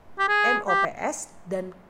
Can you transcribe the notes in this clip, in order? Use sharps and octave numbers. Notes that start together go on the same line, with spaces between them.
G4
G#4
G4